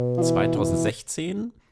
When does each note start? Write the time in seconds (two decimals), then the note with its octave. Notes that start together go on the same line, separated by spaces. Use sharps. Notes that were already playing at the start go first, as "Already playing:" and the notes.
Already playing: B2
0.17 F3
0.22 E3
0.56 D3
0.62 E3